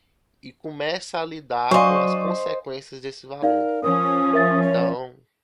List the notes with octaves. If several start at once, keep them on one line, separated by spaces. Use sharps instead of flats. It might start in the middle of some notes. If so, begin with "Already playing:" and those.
F#3 D4 C5 D#5 F5 G#5 C6 C#6
D#4 A#4 D5 F5
F3 C#4 A#4 D#6
A#4 E5 A6
C#5